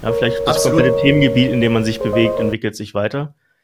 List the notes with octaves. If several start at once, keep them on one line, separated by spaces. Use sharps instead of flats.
A#4 C#5
D#5
A#4 C#5
C5
A#4 C#5
G#4 C5
C5 D#5
C5 D#5
A#4 C#5